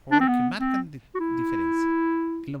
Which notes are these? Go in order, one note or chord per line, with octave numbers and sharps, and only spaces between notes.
D4
C4
B3
C4
F#4
E4